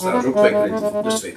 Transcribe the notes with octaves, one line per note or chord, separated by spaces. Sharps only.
F#3
B3
G#3
G#3
A3
G#3
G#3
A3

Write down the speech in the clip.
trouwens ook 2 Korinthe, dat is 2